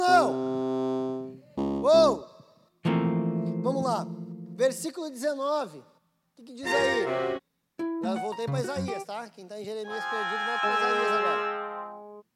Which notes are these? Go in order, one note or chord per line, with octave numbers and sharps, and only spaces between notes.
C3
C#2
C#2
E3 F3 A3 A#3 C4
F4 G4 A#4 A#5
C3 C#4 F#4
E4
A3
F#5
A#5
C#3
F#4
F#2
G4
F3 C4 G#5
G#3 E6